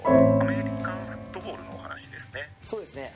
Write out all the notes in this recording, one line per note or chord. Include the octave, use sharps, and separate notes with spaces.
A1 C4 C#5 E5 B5